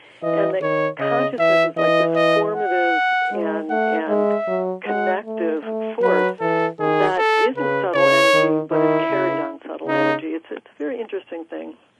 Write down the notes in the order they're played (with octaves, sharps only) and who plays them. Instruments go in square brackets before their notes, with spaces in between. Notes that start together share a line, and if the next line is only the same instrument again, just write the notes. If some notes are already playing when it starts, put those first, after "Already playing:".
[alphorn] E3 [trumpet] D#5
[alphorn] D#3 [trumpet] C#5
[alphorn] C#3 [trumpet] D#5
[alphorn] E3 [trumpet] E5
[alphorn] E3 [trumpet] D#5
[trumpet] D#5
F#5
[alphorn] G#3
[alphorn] A3 [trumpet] F#5
[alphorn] G#3 [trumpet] E5
[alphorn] F#3
[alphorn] G#3 [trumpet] F#5
[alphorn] A3
A3
[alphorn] F#3 [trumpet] B4
[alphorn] E3 [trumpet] A4
[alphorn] D#3 [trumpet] G#4
[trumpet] A4
[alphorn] C#3 [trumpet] B4
[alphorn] C#3 [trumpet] C#5
[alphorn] D#3
[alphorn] D#3 [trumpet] E4
[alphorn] C#3
[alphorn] C#3 [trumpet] D#4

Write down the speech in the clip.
and that consciousness is like this formative and and connective force that isn't subtle energy but is carried on subtle energy. It's it's a very interesting thing.